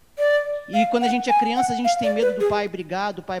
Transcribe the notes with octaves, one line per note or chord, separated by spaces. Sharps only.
D5
F5
F#5
G#5
F#5
F5
D5
B4
G#4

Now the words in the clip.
E quando a gente é criança, a gente tem medo do pai brigar, do pai